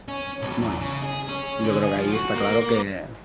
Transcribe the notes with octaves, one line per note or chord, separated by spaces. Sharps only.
C#4
B1
E2
C#3
G#4
C#4
D3
G#4
F3
F#4
A#3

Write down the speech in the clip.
bueno, yo creo que ahí está claro que